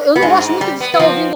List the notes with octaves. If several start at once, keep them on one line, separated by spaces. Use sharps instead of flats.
B3
G2 G#3
G#2
G3
B3
B3
F3 C4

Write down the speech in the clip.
eu não gosto muito de ficar ouvindo